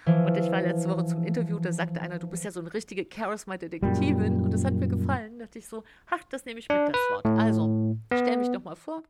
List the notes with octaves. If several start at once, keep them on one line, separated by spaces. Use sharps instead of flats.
E3 F3
F#2 A#2 G3
D4
B4
A2
B3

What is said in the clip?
Und ich war letzte Woche zum Interview, da sagte einer, du bist ja so eine richtige Charisma-Detektivin. Und das hat mir gefallen. Da dachte ich so, ach, das nehme ich mit, das Wort. Also, stell mich doch mal vor.